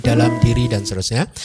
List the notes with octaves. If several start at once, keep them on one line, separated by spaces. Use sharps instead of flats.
B3
D4
D#4
E4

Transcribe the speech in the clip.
dalam diri dan seterusnya.